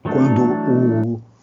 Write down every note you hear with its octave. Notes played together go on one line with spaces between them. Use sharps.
E3 F#3 A3 D4 A4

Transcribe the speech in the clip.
quando o,